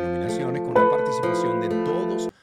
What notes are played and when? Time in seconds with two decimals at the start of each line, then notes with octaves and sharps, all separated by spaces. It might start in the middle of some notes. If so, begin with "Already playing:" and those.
Already playing: F3
0.29 A3
0.75 A3 B4
1.23 F3
1.71 A3